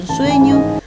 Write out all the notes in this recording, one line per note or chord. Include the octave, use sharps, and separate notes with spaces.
A1 A5
A1 G#5
G#2
D#3 D#5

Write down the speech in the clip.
un sueño,